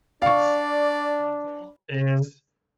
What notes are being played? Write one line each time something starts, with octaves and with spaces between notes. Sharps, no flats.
D4 D5 F5 C#6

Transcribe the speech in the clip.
His uncle is